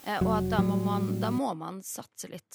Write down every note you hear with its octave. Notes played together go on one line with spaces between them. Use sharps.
F1 F#3
A2 F#3 G3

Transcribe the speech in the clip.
Eh, og at da må, man, da må man satse litt.